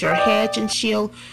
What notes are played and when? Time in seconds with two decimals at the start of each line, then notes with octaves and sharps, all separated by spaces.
0.04 D#5
0.11 G5
0.18 D5